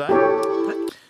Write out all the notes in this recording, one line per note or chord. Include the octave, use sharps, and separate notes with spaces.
E4 G4 A4 C#5